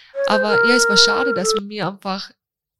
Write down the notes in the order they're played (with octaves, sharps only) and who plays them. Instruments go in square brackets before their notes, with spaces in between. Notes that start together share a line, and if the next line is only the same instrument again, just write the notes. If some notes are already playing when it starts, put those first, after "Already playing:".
[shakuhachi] C#5
C5
A#4
A4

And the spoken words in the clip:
Aber ja, es war schade, dass man mir einfach